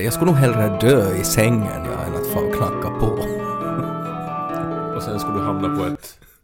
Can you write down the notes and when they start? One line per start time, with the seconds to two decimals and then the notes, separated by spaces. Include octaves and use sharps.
0.08 E3
0.30 E4
0.52 A3
0.74 C4
0.97 E3
1.18 E4
1.40 A3
1.62 C4
1.85 B2
2.07 G#4
2.29 G#3
2.50 D4
2.72 B2
2.94 G#4
3.17 G#3
3.39 D4
3.61 E3
3.83 A4
4.05 B3
4.27 D4
4.49 E3
4.71 A4
4.93 B3
5.15 D4
5.36 D3
5.60 D3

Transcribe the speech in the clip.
Jag skulle nog hellre dö i sängen ja, än att få knacka på. Och sen skulle du hamna på ett